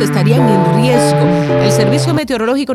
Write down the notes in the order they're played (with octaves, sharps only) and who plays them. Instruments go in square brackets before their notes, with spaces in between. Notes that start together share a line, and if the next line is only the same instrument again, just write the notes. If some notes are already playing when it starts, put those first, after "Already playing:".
Already playing: [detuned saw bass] D3 [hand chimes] B3
[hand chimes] F4 B4 E5 A5
D4 A4 D5 G#5
[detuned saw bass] F3
E3
D3
[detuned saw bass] C3 [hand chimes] F4 A4 D5 G#5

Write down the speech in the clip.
estarían en riesgo. El Servicio Meteorológico